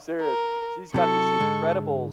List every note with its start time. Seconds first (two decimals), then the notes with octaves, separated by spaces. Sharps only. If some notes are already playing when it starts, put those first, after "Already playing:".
0.21 A#4
0.94 C3 F#3 E4 A4 C#6
1.39 G#2 D3 G#3